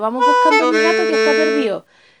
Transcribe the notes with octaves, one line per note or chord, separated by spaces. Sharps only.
B4
A4
B3
A3
A3